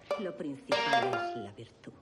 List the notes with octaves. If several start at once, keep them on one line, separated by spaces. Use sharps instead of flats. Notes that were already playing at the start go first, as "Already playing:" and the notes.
D5
A#3 D5
F5
G4
F4